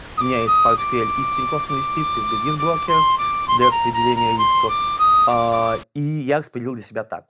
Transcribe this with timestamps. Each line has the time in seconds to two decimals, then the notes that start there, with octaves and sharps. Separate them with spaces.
0.17 D#6
0.21 D6
0.47 D#6
0.77 D6
1.68 D6
2.58 D6
2.88 C6
3.18 D6
3.48 C6
3.60 C6
3.71 A#5
3.93 A#5
4.16 A#5
4.38 C6
4.69 D6
4.99 D#6
5.29 D6
5.51 D6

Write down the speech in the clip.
У меня есть портфель и в Тинькофф инвестиций, и в других брокерах для распределения рисков. А, и я распределил для себя так.